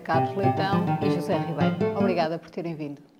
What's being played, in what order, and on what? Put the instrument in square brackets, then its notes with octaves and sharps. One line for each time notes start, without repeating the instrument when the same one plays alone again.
[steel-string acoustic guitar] C3
C3
D#3
F3
D#3
D3
D#3
F3
A3
A#3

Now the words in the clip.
Carlos Leitão e José Ribeiro. Obrigada por terem vindo.